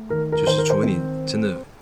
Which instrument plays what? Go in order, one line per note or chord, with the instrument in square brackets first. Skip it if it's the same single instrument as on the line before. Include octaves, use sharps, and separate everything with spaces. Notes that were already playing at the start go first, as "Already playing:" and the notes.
Already playing: [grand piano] A3
D#3 A#4
A#4
D#3 C5
A#4
C5
C4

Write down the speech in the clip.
就是除非你真的